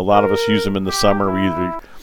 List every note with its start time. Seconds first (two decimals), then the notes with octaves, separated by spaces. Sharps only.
0.13 A#4
0.87 G4
1.25 E4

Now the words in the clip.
a lot of us use them in the summer. We either